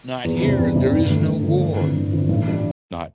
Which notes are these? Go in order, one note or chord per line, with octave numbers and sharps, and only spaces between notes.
E2
C3 G3
E2
C3 G3
G2
D3 A3
G2
D3 A3
G2
D3 C4 E4
G2
D3 C4 E4
A1
G3 D4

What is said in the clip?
not here. There is no war. Not